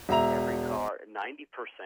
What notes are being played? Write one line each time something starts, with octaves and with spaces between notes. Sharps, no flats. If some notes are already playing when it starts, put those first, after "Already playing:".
E1 E5 A#5 F7